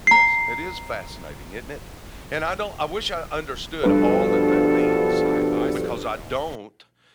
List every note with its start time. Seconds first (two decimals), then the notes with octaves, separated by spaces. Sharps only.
0.07 A#5 C7
3.83 G2 B2 F3 G3 A4 B4